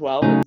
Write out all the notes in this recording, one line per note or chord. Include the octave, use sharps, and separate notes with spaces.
C#3 F#3 A3 D#4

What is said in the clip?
well and